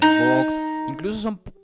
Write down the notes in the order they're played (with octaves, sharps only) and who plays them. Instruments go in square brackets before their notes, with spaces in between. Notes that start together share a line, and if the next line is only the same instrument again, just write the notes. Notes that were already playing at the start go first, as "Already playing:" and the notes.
[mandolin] D#4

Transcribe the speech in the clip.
el box, incluso son